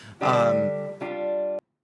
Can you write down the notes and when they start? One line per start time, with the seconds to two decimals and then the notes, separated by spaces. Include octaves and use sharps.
0.21 D3 G3 D4 G4 D5
1.01 G3 D4 F4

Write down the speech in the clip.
Um